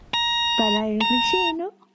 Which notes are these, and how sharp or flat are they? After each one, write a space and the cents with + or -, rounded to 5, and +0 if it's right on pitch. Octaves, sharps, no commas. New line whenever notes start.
A#5 +15
A#5 -15